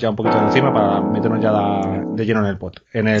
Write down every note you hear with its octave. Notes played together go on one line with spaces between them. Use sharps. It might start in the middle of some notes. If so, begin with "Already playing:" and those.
F3 B3 C#4 D#4 A4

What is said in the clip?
ya un poquito de encima para meternos ya de lleno en el pot, en el,